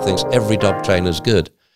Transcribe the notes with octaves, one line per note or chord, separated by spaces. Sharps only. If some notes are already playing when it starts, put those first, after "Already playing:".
Already playing: C2 C3 D#3 G#4 C5
A#4 D5
G#4 C5
G#4 C5
D#3 A#3 F4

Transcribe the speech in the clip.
thinks every dog trainer's good,